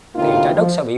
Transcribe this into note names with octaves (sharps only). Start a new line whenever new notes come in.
D2 A2 C3 A#3 D#4 F4
F3